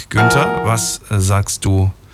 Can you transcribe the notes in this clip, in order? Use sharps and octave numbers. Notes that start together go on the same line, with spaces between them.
F3 E4 F#4 G#4 A#4 A5 F6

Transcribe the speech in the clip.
Günther, was äh, sagst du,